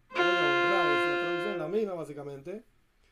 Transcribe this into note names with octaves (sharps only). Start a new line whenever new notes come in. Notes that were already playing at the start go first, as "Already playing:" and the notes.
F4 C5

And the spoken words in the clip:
Me voy a honrar, es la traducción es la misma básicamente,